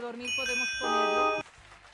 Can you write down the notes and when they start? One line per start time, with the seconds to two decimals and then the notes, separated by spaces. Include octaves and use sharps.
0.25 D#7 F#7
0.46 G6 D#7
0.83 D#4 G4 G#4